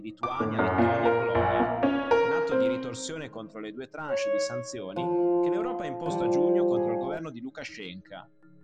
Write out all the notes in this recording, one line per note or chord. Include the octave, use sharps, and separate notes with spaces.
D6
A2
F#2
A#2
A#4
A#1
A#3
C#4
A#4
C4
C#5
F3
F3 G3
G#4